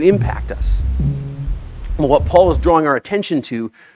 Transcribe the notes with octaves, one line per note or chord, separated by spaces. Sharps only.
A#2
A#1
F#1
B1
C#3
D#1
D#1
D2
B1